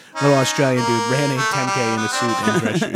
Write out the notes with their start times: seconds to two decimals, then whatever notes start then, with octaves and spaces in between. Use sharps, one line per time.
0.15 C#4 D#4
0.76 A#3
1.37 A3
1.52 G3
1.67 G3
1.97 B3
2.12 C4 D4
2.28 C4
2.43 B3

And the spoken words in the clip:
little Australian dude, ran a 10K in a suit and dress